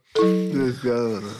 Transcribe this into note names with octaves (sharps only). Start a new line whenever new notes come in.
F#3 E4 A4